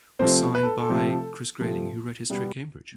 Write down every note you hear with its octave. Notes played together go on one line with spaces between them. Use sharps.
C3 F3 A3 C4 C5
B4
A4
A4
C3 F3 A3 C4
C3 F3 A3 C4
B2 G3 B3